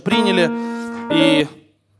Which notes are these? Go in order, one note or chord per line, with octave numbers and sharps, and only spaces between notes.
A#3
D4
C#4